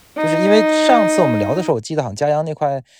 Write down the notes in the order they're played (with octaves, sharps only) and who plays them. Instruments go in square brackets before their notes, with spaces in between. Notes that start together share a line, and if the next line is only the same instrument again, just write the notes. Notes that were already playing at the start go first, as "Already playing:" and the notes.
[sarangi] D#4